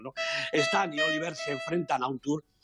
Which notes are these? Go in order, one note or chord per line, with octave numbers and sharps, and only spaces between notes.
E5
E5
D#5
E5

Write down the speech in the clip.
¿no? Stan y Oliver se enfrentan a un tour